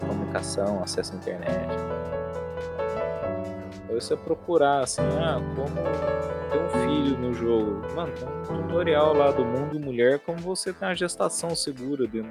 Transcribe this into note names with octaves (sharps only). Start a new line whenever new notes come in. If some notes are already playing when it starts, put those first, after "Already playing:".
Already playing: F#2 C#3 E3 G3 C#5 E5
E2 B2 F#3 C#5 E5
A4 C#5
B4 D5
A4 C#5
B4
B4
A4 C#5
E5
B4 D5
G2 F#3 C#5 E5
E2 D3 G3 B4 D5
D5
A4 C#5
D5
A4 C#5
B4
B4
A4 C#5
E2 B2 F#3 A4 C#5
A4
B4
B4
A4
F#2 E3 G3 B4
B4
A4
B4
D5
A4 C#5
A4 C#5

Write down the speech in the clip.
à comunicação, acesso à internet. Então, ou você procurar assim, ah, como ter um filho no jogo. Mano, tem um tutorial lá do mundo mulher como você tem uma gestação segura dentro